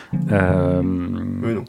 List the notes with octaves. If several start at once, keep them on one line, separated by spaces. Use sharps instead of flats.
D3 F3 A#3 C#4
D3 F3 A#3 C#4
A#3